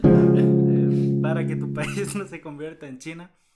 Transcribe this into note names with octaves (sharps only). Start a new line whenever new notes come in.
C#3 F3 F#3 G#3